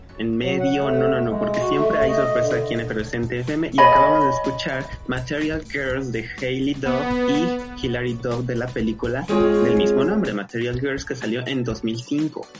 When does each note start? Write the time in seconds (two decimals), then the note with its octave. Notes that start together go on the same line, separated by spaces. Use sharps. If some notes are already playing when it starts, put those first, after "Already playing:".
0.43 F#3
0.60 F#5
0.81 A3
1.15 F2
1.28 G#3
1.61 F#4
1.77 A3
1.93 A3
2.07 D#5
2.39 D3
3.78 C#5 D#5 G#5 B5
6.85 B3
9.29 G#3 C4 F4 G#4 C#5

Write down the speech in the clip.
en medio, no, no, no, porque siempre hay sorpresas aquí en Efervescente FM y acabamos de escuchar Material Girls de Hailey Dove y Hilary Dove de la película del mismo nombre, Material Girls, que salió en 2005.